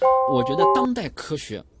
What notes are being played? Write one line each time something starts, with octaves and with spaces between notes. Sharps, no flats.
C5 G5 C6
G4 C#5 G#5 C6